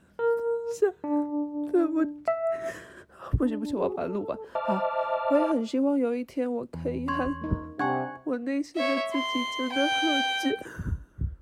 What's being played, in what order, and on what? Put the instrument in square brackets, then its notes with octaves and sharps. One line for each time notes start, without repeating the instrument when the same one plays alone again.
[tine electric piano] A#4
D4
E5
[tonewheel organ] D4
F#4 G#4
A4
C5 D#5 E5 A5 D6 F6
[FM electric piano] E2
[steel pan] C#4 [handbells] C6 C#6 G#6
[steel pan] A#3 D#4
[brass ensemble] C3 [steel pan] D4 [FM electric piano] F#5 [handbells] G#5 C#6 G#6
[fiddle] C#5 E5
C6
G5